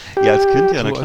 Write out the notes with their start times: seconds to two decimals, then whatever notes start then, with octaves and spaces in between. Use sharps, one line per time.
0.17 G4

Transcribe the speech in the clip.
Ja, als Kind, ja, so na klar.